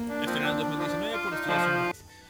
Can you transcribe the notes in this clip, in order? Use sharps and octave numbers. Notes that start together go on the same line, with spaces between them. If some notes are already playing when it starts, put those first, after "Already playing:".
Already playing: A#3
D4
F3 C4
D4
D4
F3 D4
F4
D#4
F3 D4 F4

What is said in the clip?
Estrenado en 2019 por Studio Sunrise.